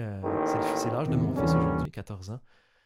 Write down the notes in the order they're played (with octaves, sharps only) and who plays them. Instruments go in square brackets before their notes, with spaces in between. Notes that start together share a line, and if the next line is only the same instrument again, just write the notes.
[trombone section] A1 D#2 D#3
[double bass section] E2 C3 D#3
[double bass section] D#2 E3 [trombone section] D3 G3 C#4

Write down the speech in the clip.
Euh, c'est l'âge de mon fils aujourd'hui, 14 ans.